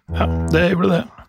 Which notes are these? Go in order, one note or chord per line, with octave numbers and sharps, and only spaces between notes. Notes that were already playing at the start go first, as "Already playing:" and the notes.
E2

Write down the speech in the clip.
Ja, det gjorde det.